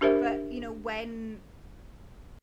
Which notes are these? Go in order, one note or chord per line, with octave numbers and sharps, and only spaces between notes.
D4 G4 A#4 C5 E5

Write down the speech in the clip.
But you know, when,